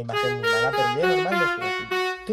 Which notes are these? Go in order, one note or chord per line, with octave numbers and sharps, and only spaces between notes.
G#4
A#4
G#4
F#4
F4
F#4
F#4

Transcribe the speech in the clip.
imagen muy mala, pero yo de normal no soy así. Tú